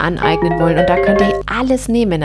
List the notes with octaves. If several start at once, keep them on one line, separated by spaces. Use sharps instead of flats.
G#4 G#5
F4
F5
C5
C#5 F5
G4 F5
D#5
G4
F5